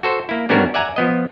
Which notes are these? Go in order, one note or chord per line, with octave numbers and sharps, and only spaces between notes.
F#4 A4 C5
A#3 E4
G3 B3 C#4 D4 F#4 A#4
D5 E5 F#5 G#5 A#5
F3 B3 D#5